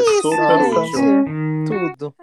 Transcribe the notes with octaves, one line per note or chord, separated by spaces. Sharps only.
D#6
A5
B5
C#4
D#3
F#4